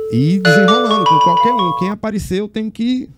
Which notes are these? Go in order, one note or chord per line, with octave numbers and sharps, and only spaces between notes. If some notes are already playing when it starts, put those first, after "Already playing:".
Already playing: A4
A4 D5 F5 F#6
D6
C#6
B5
B5
B4 F5 B5
C#6